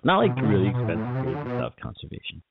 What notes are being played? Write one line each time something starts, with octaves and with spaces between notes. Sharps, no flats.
B2
C3
D3
C3
A2
B2
B2
A2
A2
B2
C3
C3
D3
B2